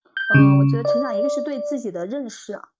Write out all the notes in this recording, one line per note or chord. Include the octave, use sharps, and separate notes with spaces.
G6
C#3
D5